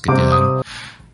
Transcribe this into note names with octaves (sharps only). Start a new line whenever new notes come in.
C3 G3 C4 D6
D#6